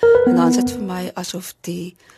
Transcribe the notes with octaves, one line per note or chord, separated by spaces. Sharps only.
A#4
B4
B3